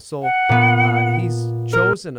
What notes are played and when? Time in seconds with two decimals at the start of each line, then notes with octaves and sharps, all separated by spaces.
0.22 F#5
0.49 A#2 B3
1.73 A#4 F6